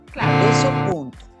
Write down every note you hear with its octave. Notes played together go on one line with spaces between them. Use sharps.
A#2 D3 C4